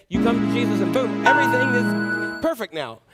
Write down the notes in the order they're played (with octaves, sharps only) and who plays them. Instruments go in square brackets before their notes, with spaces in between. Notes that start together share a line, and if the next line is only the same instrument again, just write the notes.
[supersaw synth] A#2 G#3 E4 [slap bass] A#3 C#4
[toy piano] A#5 [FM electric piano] F#6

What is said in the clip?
you come to Jesus and boom, everything is perfect now.